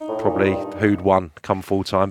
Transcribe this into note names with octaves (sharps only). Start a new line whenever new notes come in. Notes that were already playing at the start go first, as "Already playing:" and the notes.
Already playing: D#4
A2
A#2
G2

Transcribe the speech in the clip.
probably who'd won come full time.